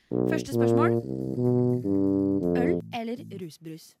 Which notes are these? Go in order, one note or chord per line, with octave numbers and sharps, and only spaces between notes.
B1
A#2
C2
B2
G2
F2